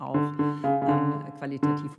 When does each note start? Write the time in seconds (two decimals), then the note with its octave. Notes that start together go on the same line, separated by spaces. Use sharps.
0.14 D3
0.39 D3
0.64 C#3
0.82 C#3
0.89 D3
1.63 D3